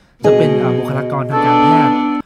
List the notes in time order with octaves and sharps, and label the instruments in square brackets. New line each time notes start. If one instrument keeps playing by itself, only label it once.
[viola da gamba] B2 [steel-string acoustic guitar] G#4 D#5
[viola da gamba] B3 D4 [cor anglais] A4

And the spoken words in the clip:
จะเป็นอ่าบุคลากรทางการแพทย์